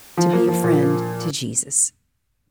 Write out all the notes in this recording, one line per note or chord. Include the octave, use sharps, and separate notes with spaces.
F3
A#3
F3
A#2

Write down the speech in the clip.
to be a friend to Jesus.